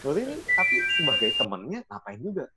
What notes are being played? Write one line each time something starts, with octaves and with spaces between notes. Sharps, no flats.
B6
D7
D7
G6
F7